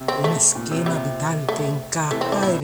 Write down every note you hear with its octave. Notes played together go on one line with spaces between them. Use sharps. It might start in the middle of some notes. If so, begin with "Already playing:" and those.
Already playing: C3
C4
A3
A#2
C3
C3 G3
A3
C3 E3 A3
C4
C3
D4
A#2 E4